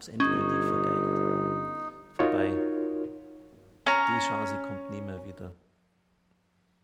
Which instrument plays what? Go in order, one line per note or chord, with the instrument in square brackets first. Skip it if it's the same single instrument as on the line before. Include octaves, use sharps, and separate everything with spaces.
[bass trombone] G1 [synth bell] C#4 [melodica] D#4
[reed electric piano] D#4 F4 F#4 A#4 C#5
[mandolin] C#4 A#5